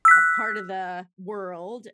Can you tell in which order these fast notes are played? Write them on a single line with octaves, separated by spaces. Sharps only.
E6 B6 F#6